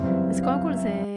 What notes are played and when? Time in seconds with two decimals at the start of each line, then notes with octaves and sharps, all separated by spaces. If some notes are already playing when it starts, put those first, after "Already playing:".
Already playing: F#2 C#3 E3 G3 C4 E5
0.43 F5
0.69 E5